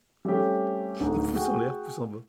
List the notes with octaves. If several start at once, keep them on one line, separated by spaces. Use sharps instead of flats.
G3 A3 C4 C#4 G4
D1 D3 D4 D#4
F#4 G#4 F#5 G5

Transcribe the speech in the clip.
pouce en l'air, pouce en bas.